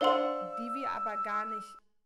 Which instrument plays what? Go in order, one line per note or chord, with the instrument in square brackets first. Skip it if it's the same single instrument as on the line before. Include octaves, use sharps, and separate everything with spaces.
[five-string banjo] D4 F5 F#5 [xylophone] C5 C6 [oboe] E6